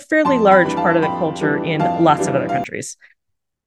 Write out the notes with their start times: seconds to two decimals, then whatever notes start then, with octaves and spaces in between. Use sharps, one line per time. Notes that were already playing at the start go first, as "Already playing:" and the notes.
0.25 F2 A5 C6
0.51 G5 B5
0.64 E3 G3 D4 B5
0.76 F5 A5
1.02 F2 G5 B5
1.41 E3 G3 D4
1.80 F2 F5 A5
2.18 E3 G3 D4
2.49 F5